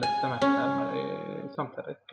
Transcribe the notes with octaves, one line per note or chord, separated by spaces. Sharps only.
G#5
C#4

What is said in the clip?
lite semester men det är samtidigt